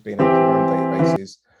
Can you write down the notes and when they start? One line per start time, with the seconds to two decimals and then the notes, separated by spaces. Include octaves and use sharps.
0.19 E3 C4 G4
0.99 E3